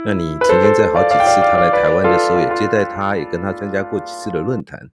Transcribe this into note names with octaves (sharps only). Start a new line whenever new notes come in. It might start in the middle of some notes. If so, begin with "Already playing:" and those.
Already playing: E4
B4
A4 C5
A4 C5
D5 F5
D5 F5
G5
D5 F5
D5 F5
D5 F5
B4 D5
F4 A4
F4
F4